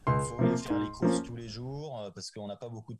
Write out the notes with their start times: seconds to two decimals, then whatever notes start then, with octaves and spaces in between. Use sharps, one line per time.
0.07 C#2 C6
0.39 C3 F3 A#3
0.70 G#2
1.02 F3 A#3 C#4